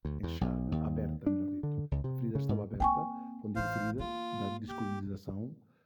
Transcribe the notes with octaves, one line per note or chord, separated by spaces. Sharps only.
D2
E2
B1
D#2
D4
D3
C#2
C3
C#3
G#2
A#3 C4 G5 G#5 C#6
A1 E3 C5 F5
A#3 F4
G4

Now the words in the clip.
chaga, aberta, melhor dito. A ferida estava aberta, quando digo ferida, da descolonização.